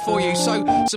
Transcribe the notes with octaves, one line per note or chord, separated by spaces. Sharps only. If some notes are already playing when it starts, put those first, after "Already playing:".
Already playing: G#5
F3
D4
A#3 G5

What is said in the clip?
for you. So, so